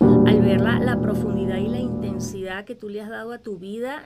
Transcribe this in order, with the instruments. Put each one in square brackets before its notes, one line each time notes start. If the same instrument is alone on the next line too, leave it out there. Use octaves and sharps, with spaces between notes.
[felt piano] E1 A#2 G3 D4